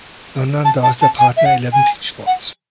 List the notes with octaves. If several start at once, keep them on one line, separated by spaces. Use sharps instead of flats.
A5
A5
A5
G#5
E5
F#5
G#5
F#5